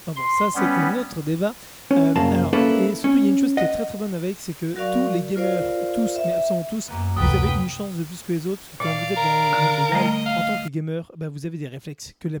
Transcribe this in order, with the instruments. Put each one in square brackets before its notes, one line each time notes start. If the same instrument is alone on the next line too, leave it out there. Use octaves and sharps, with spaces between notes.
[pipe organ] C6
G3 B3 C#4
[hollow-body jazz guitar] C#4
C2 F#2 C#3 A#3 A5
A#3 C#4 E4 A4 B4
C#4
D#5 F#5
[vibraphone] F#3 F#4 A#4 D5 F5 C#6
F4 A#4 C5 D5 F5
E5
[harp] F#2 A#3 B3
[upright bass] D2 C3 [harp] F#4 A4 [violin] B4 G5 [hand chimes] D#6
[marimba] A#2 [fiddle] D5 F5
[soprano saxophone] A#4
[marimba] D3
[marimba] G3 A3 [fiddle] D#5
[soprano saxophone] F5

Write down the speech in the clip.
Pardon, ça c'est un autre débat. Euh, alors, et surtout, il y a une chose qui est très très bonne avec, c'est que tous les gamers, tous, mais absolument tous, vous avez une chance de plus que les autres, parce que quand vous êtes dans le monde des dalles, en tant que gamer, bah, vous avez des réflexes que la